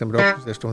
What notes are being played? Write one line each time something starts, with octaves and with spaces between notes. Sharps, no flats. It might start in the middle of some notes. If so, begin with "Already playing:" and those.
G3